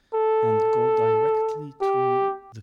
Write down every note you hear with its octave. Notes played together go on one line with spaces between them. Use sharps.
A4
G4